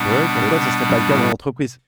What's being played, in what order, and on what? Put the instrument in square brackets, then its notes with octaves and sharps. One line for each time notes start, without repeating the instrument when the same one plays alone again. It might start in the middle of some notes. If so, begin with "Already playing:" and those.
Already playing: [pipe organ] B2 G3 B3 D4
[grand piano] G2
A2